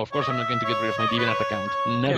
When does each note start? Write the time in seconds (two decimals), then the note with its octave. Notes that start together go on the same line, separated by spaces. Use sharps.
0.12 C#5
0.21 D#5
0.30 E5
0.64 C#5
0.98 D#5
1.09 C#5
1.18 B4
1.28 C#5
1.67 C#5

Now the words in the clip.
Of course, I'm not going to get rid of my DeviantArt account. Never.